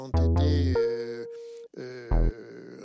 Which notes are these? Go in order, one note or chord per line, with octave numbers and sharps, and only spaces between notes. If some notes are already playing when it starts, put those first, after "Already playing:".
E2
F2
A#4
E1